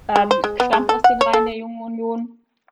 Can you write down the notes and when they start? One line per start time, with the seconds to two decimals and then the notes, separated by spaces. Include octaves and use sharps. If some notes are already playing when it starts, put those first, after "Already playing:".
0.16 G#3
0.31 C5
0.44 G#3
0.60 B3
0.73 G#3
0.89 A4
1.04 F#5
1.21 C#5
1.33 A4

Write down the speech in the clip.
ähm, stammt aus den Reihen der Jungen Union